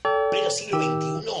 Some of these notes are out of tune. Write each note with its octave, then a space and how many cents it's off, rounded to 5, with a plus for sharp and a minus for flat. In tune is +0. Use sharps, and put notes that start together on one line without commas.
A4 +0 D5 -45 G5 +0
D#3 +25 G4 +0 E6 +0